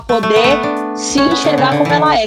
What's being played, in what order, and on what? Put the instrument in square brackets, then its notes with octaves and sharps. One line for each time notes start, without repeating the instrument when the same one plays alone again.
[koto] A3
A3
B3
A3
B3
D4
C#4
B3
D3
C#3
D3
D3 E3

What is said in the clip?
poder se enxergar como ela é.